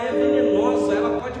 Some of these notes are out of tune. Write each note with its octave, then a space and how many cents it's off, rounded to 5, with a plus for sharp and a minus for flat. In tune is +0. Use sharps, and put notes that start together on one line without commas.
D#4 -35 G#4 +0 D5 -35